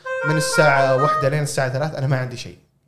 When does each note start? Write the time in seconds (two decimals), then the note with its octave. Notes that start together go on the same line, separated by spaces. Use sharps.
0.05 C5
0.21 A#4
0.28 C5
0.52 A#4
0.75 C5
0.98 D#5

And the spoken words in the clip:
من الساعة واحدة لين الساعة ثلاث أنا ما عندي شيء